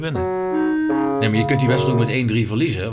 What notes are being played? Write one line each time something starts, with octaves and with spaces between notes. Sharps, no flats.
F#3
D#4
C#3
C#3
F#2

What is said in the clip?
winnen. Nee, maar je kunt die wedstrijd ook met 1-3 verliezen.